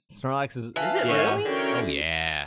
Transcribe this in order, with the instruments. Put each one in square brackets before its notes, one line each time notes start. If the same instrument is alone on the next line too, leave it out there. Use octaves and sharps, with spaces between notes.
[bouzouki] E3 [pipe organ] F5 [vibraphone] A5
[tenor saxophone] C#4 [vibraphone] F#5
[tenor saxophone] D3 [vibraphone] C#4 F#4 A4 [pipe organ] A#4 C#5 G5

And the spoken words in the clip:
Snorlax is. Is it yeah. really? Oh yeah.